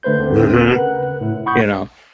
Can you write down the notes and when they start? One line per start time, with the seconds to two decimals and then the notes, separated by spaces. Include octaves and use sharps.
0.03 D3 A3 B4 C5 G6
0.18 D#2 D3 C4
0.54 F#6
0.69 C#3 A#4 B4 F#5 F#6
1.21 A2 E4
1.46 F#5 B5 C#6 D#6 G6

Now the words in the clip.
Mm-hmm. You know,